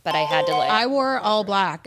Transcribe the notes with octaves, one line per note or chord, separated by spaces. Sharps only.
A5 C6
C5
F#5 C6